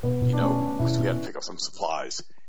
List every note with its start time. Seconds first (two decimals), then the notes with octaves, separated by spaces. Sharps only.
0.03 B2 B3
0.21 B2
0.33 D4
0.41 A3 C#4
0.60 D4
0.79 B2 E4
0.98 B2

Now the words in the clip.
you know, because we had to pick up some supplies